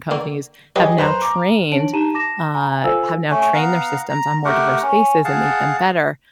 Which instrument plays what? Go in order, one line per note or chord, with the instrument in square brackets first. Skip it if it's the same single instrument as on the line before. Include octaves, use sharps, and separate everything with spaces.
[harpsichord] D3 A#3
[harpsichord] F#3 G4 B4 [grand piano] G#4 D#5
[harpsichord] F#2 [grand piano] B4 C5 A#5
[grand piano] A#5 D6
[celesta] D4 C#5 A5 D7 F#7
D#4 G4 A5 A#5 D#7 E7
A5 D6 A#6 E7
G#5 A#5
F4 A4 C5 F5 G#5 E6
[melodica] A3 C#4
B3 F5 F#5 A#5
A#5
A3 G4 A#4 F#5
C#4
G#4 F5 F#5 A5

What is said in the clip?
companies have now trained uh, have now trained their systems on more diverse faces and made them better.